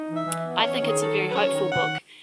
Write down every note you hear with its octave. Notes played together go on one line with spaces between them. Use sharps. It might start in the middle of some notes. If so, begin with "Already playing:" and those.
Already playing: D#4
E3
E5
E3
B3
D#5
C#4 C#5
D#3
G#4
D#3 A4
F#3
B4
C#4 C#5
D#3
D#3 F#5